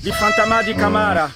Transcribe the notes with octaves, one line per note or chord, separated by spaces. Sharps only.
E5
F#2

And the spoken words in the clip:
di Fantamà di Camara.